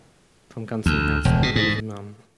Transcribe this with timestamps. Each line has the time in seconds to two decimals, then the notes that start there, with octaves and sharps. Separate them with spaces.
0.86 D2
1.25 E1
1.43 B2
1.56 G#2